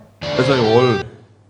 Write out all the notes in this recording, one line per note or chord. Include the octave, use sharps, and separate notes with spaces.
E2 D3 A3 D5
C5
A4
G4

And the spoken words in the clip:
is hy hol.